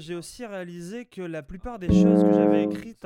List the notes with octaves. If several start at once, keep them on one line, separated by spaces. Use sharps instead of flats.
G#2 F#3